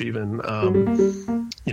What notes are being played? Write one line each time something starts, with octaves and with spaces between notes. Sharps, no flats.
F#3
G3
A#3
G3
A#3